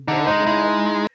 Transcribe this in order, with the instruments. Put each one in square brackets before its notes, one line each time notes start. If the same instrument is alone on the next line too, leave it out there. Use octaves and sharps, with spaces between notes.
[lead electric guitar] D3 [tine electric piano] D#4
[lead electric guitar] G#3 [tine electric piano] D#4
[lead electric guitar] G#3 [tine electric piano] E4